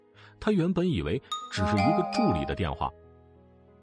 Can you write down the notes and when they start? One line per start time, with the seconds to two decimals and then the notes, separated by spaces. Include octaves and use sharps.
1.32 D#6
1.55 G#3
1.77 G#3 F5 G5 G#5
2.13 G#3 G5 G#5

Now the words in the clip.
他原本以为只是一个助理的电话，